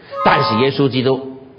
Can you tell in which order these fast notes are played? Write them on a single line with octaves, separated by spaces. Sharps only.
C#5 D#6 C6 A5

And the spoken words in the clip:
但是耶稣基督